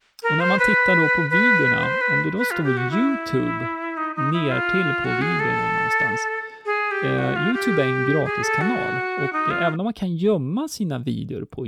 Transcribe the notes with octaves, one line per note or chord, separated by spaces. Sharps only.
A#4
C5
B4
B4
C5
B4
B4
F4
G4
F#4
E4
D#4
D#4
E4
F4
F#4
G#4
A4
G#4
G4
F#4
F4
G4
G#4
A4
F#4
D#4
F4